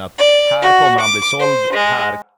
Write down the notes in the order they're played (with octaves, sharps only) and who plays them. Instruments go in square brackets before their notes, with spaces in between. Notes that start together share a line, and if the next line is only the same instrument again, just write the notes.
[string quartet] D5
F#4
D6
C5
G#3